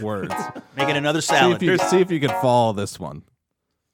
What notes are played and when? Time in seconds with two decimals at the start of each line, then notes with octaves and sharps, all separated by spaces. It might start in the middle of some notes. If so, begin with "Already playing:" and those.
0.30 B2 G#3 D#4
0.79 A#3 D#4 G#4 C#5
1.28 A#3 D#4 G#4 C#5
1.79 F#3 A#3 C#4 E4
2.28 F#3 A#3